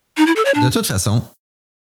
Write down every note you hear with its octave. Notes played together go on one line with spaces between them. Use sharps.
D#4
E4
A4
C#5
D4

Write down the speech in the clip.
De toute façon,